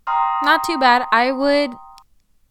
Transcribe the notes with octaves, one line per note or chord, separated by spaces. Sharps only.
G5 A#5 C6 D#6 F6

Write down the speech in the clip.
not too bad. I would